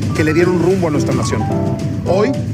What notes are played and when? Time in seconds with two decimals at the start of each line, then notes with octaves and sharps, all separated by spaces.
0.10 D6
0.18 F#6
0.29 E6
0.38 A2 E3 G3 F#6
0.93 A2 E3 G3
1.08 D6
1.22 C#6
1.31 B5
1.40 G5
1.50 G2 E3 G3 E5
2.06 B2 G3 B4
2.16 C#5
2.25 D5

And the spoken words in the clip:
que le dieron rumbo a nuestra nación. Hoy